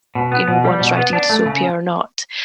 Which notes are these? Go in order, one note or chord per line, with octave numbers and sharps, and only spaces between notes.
B2
B3
B2
G3
B2
B3
D4
A3
C#3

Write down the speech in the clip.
you know, one is writing a dystopia or not,